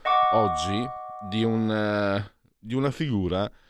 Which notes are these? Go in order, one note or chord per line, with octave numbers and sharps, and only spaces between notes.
D#5 F#5 C#6 D6